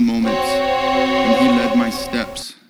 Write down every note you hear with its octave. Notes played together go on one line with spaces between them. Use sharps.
C4 F#4 C#5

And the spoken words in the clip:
moments when he led my steps